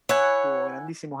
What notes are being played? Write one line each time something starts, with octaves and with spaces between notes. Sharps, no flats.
E4 C#5 F#5 G#5